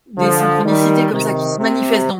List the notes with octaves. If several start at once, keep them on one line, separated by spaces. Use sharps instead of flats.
D3 F3
D#3 G3
C3 D#3
C3